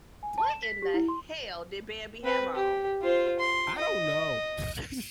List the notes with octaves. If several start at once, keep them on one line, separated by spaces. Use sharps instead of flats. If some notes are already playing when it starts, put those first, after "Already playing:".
G#5
A5
E7
B6
G4
E4
C6
C4 B4
G4
F4 C5
C6
D#5